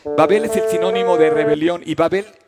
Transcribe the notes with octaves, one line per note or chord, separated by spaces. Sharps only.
D3
A3
A#3
A3